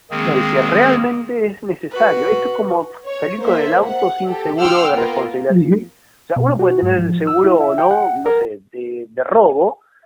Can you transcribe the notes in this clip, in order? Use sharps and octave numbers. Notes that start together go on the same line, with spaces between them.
D#3 G#3 A#3 C4 G#4
F#4 B4
C#5
A#3 C5 E5
F#5
G4 A4
F#5 G5 C6 D6 E6 F6
A#3 B3 F4 A#4
B2
F#4
G#2
F3
E6
E4
E5
G5
F#5
A#4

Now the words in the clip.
de que realmente es necesario. Esto es como salir con el auto sin seguro de responsabilidad civil. O sea, uno puede tener el seguro o no, no sé, de, de robo,